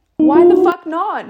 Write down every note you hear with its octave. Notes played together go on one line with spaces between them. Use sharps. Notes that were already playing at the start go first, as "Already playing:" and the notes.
D#4
F4
F#4